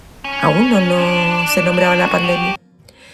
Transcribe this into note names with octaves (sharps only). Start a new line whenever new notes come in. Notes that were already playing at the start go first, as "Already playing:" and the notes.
C#4
D4
D4
F#4
G4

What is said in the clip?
Aún no, no se nombraba la pandemia.